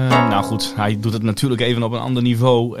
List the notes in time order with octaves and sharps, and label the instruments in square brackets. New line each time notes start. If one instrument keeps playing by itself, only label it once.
[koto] B3 C#4 C5 C#5 E5 A#5